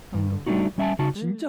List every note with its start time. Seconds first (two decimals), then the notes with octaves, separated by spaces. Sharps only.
0.14 G2
0.46 G3 A3 D4 D#4 F#4
0.78 G3 C#4 E5 F#5 G#5 A5
0.99 C#3 D#4 F#4 A5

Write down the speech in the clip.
정도 진짜